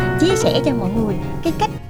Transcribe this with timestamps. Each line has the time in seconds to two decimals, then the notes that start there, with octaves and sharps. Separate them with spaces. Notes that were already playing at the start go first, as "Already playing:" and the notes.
Already playing: C2 A#2 F#3 F#4
0.30 A4
0.40 C2 A#2 F#3 A#4
0.93 C#2 C3 D#3 F#3
1.45 C#2 C3 D#3 F#3